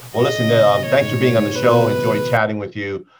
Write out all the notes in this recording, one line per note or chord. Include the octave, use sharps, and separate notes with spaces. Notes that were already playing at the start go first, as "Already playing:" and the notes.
G#2 D#5
C#3
B2
A2 C#5
G#2
A2
G#2
B2 B4
A2
B2
C#3
E3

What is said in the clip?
Well, listen, um, thanks for being on the show. Enjoy chatting with you.